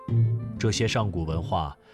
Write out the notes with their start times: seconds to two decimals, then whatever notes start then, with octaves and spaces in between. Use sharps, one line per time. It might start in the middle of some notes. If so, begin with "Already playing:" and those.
0.08 A#2
0.25 B2
0.43 A3
0.56 G2
0.75 C#4
0.87 F4
1.02 B3
1.16 C#2
1.31 G#1
1.43 D3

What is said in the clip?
这些上古文化